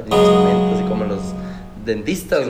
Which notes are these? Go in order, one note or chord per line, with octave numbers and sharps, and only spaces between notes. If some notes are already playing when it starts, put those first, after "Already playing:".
C#3 F#3 G#3 B3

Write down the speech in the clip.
instrumentos y como los dentistas,